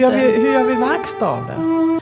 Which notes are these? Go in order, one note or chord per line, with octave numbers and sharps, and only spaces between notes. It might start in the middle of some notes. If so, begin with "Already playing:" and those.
A4
G4
E4